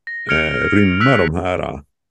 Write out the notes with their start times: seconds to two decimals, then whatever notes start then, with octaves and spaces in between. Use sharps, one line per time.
0.07 A#6
0.29 F6 G#6 C#7 D7 F7
1.00 E6 F#6 B6 F7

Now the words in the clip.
uh, rymma de här